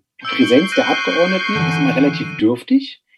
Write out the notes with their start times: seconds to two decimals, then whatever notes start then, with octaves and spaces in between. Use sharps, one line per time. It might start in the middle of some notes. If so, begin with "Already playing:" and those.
0.25 C#6 E6 G6 C7 D7
0.72 F#6 A#6 D#7
1.55 D3 E3 D#7